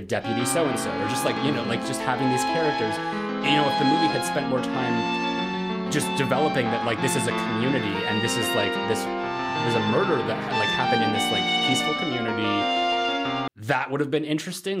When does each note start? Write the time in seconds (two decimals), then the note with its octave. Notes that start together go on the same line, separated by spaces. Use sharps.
0.23 C#4 G5
0.39 C3
0.56 E3
0.71 A3
0.87 C#4 G#5
1.04 C3
1.20 E3
1.36 A3
1.52 C4
1.68 C4
1.84 E4
2.00 A4
2.17 C4 G#5
2.33 C4
2.49 E4
2.64 A4
2.80 E3
2.97 E3
3.12 G#3
3.29 C4
3.45 E3 G#5
3.61 E3
3.77 G#3
3.93 C4
4.10 F4
4.25 F3
4.41 A#3
4.58 C#4
4.73 F4 A5
4.89 F3
5.06 A#3
5.22 C#4
5.38 F#3
5.54 F#3
5.70 A3
5.86 C4
6.02 F#3 A5
6.18 F#3
6.34 A3 G5
6.50 C4
6.66 A2 G#5
6.82 A2
6.98 F3 A5
7.15 A3
7.31 A2 A5
7.46 A2
7.62 F3 A5
7.79 A3
7.95 A#4 A#5
8.11 G3
8.26 C4
8.42 F4
8.59 A#4
8.75 G3
8.91 C4
9.07 F4
9.23 C3 A5
9.39 C3
9.55 D#3
9.71 G#3
9.87 C3
10.03 C3
10.20 D#3
10.35 G#3
10.51 G4 A5
10.68 F3
10.83 A#3 G5
10.99 D4
11.16 G4 F#5
11.32 F3
11.48 A#3
11.65 D4
11.80 D5
11.96 C4
12.12 F4
12.28 A#4
12.44 D5 F5
12.61 C4
12.76 F4
12.92 A#4
13.08 C#4
13.25 C3